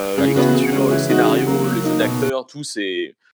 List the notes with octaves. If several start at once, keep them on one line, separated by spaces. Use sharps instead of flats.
C#3
E3 B3 F#4
C#3
G#3 C#4
E3
G#3 D#4 F#4
C#3
F#3 A#3
F#3
A#3 D#4
B2